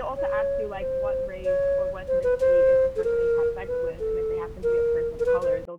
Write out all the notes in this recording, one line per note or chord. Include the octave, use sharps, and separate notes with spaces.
C#5
C5
C#5
C5
B4
C5
A4
A#4
B4
A4
A#4
A#4
B4
C5